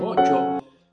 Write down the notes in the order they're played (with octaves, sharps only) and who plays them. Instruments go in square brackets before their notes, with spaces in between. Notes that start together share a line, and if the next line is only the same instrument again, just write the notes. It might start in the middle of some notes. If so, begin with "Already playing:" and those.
Already playing: [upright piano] F#3
[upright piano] C#4 F#4 A4 C#5 [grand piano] F#5